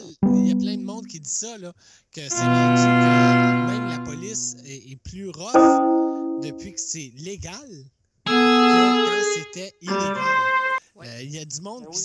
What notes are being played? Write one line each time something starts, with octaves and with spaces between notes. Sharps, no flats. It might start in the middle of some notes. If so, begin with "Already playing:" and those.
G3 B3
B2 F4
C#4 E4 C5 D#5 A#5 D#6
B3 G#4 A4 E6
G3
C5